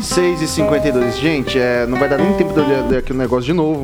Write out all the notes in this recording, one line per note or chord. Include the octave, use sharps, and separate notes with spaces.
C4
G#3
G4
D5
F#4
G3
D4